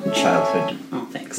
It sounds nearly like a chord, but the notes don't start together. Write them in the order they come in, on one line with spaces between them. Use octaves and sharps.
C#5 E5 A4 G#5